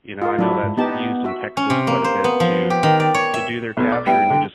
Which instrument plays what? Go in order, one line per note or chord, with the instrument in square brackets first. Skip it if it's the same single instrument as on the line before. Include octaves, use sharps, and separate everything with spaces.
[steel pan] F4 A#4
[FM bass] F#3 [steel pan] D4 E4
[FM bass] G#2
[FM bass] B3 [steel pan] D#4 G4 A5
[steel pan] F#4 E5
[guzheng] C#4
C3
A#3
C5
B3
F3
G4
D#3
D5
C#5
E5
[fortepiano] B1 B2
D5
[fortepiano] G3 B3 E4 [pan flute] G5
[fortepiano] D3